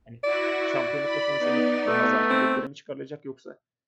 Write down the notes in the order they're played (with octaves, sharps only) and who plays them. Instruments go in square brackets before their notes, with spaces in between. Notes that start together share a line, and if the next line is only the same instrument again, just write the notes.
[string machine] E4 F#4 [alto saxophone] D5
[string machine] B5
B3 D#4
[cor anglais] A3
[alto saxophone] C4